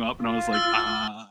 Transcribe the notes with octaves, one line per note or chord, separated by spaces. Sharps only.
F4
E6 F6 A6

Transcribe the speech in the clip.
up, and I was like, uh,